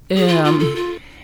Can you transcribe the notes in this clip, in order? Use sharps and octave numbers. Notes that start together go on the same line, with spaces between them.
G#4
F4
F4
A4
F4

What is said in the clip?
Eh,